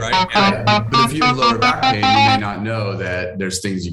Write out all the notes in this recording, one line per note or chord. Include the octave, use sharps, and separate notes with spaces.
F#3
G#3
G3
G#3
A#3
B3
A#3
B3
C4
C4
C#4
C4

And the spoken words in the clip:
Right. Yeah. Right. But if you have lower back pain, you may not know that there's things you